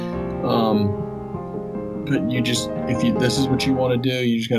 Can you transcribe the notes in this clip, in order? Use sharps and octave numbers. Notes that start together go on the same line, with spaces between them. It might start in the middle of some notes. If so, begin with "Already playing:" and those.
Already playing: A#2 F3
C2
C2
C3 G#4
G#3
C2
C2
F3 F4
G#3 G#4
G#2 C5
G#2
D#3 D#5
G#3
D#2 C5
D#5
D#2
C5
D#3 C5
G#3 G#4
F2
F2
C3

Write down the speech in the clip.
Um, but you just, if you, this is what you want to do, you just got